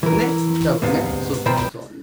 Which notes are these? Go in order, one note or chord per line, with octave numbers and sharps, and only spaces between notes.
E3 A#4
D2 G#2 C3 B3 F5
B2 F3 C5 G5 A#5 B5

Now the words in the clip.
なん。てね多分ねそうそうそうそう。